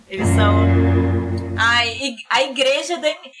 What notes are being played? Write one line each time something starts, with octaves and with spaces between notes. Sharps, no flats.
F#2 A#2